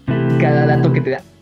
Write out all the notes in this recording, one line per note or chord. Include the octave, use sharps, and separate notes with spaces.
C3 E3 A3 E4 G4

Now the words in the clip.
cada dato que te da,